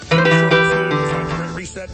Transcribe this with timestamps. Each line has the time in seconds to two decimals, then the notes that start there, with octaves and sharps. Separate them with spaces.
0.11 E3 B4
0.18 C5
0.25 G4 B4
0.31 E3
0.51 E3 G4 B4
0.71 E2
0.91 D3
1.11 E2
1.31 E2